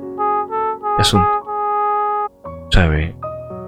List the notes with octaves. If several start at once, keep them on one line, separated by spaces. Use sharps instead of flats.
G#4
A4
G#4
G#4
G#4